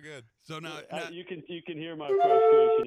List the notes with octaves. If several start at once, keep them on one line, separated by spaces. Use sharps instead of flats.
G4
F5
A4